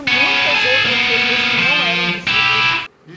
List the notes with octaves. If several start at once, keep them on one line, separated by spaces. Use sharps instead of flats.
B3 C#4
A4 G#5
A#3 B3
F3
E4 G4